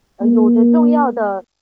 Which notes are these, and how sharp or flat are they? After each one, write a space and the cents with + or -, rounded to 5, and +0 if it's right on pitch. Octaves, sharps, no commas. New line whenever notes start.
A#3 +35